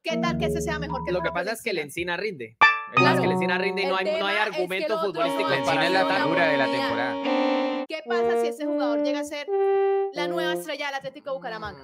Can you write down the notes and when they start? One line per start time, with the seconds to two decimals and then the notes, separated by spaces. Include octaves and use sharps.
0.10 F3 A#3 E4 A#4 E5
0.23 D2 D#3
0.40 G#4 C#5
0.69 E3
0.89 A#5 B5
1.18 E5 B5 G#6
2.61 A5 D6
2.97 C3 F#3 D#6
3.25 F#3
5.20 C#4 A#4
7.22 B3 C4 D4
8.08 A#3
8.61 D4
9.49 G4
10.16 F3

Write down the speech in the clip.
¿Qué tal que ese sea mejor que el Lo que pasa es que el Encina rinde. Es más que el Encina rinde y no hay, no hay argumento futbolístico. No Encina es la figura de la temporada. ¿Qué pasa si ese jugador llega a ser la nueva estrella del Atlético de Bucaramanga?